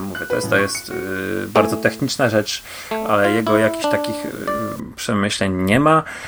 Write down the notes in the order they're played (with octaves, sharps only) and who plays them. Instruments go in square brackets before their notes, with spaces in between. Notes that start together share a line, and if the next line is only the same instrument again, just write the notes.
[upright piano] F#6
B4
A1
C#6
C#7
F#4
[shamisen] A3 E4 G#5
[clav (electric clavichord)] A3
F4
E4
D4
D5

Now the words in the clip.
Mówię, to jest, to jest y, bardzo techniczna rzecz, ale jego jakichś takich y, przemyśleń nie ma.